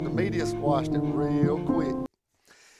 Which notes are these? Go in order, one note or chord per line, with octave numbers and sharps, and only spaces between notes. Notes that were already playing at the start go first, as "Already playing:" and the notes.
Already playing: D#3 F3
A2
F4
D#3
D3
D3
F3
C4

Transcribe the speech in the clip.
The media squashed it real quick.